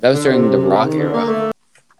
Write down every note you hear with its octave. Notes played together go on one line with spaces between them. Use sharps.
D3
C3
C3
C3
C3
D#3
D3
A#3
A3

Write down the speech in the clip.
that was during the rock era.